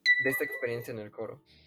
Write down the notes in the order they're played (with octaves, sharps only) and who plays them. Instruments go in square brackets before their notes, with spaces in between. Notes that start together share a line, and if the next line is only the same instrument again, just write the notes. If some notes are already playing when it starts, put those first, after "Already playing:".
[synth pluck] B6